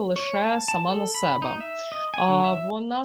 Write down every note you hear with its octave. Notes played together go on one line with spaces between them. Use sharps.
C#5
A5
A5
A4
B5
D#4
E5
D#5
G#5
D3
E5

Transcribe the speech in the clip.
лише сама на себе. Вона